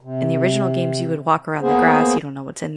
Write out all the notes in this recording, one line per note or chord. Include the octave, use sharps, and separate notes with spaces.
C3
A#3 B3 G#4 C5